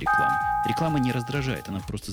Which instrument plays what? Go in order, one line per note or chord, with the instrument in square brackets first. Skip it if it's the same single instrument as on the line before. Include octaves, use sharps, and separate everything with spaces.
[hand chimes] G5 G#5 D#6 G6